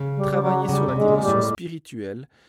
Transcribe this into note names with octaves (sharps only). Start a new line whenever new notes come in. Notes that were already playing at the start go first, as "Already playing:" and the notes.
Already playing: C#3
G3
G3
F#3
C#3 G3
C3
G#3
A#2
G3
A2